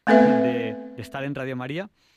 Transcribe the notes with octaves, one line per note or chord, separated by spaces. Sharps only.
A3 B3 C4 A4 B4 E5